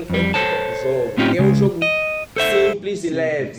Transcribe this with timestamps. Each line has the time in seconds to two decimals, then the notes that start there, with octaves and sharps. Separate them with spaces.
0.10 F2 G3
0.34 A4 C5 C#5 A5
1.18 A2 C4 C#4 D#4 F4 G4
1.39 C#3 G#3
1.82 D#5
2.36 A4 C5 E5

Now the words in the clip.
diferente do próprio jogo, que é um jogo simples e leve.